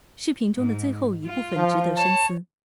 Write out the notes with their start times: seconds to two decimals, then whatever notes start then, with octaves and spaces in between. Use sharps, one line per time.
0.56 G#2
1.24 F4
1.57 F3
1.96 C#5 A5